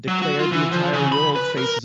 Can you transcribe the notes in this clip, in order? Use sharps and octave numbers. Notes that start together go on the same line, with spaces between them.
F#3
F#4
F4
E3
F3
C#3
B5
B4
A#4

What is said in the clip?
declared the entire world faces